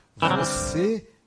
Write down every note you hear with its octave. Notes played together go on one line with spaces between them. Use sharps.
G2 D3 E3 G3 C4
F#3
E3